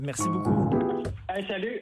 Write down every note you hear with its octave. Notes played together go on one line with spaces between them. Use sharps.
G#2 C#6
D#1 G#1 C#2 E3 A3
B3 E4 F4 G4 G#4